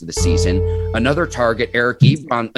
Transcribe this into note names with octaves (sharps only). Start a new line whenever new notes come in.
G#1 F2 A4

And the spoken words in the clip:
of the season. Another target, Eric Ebron,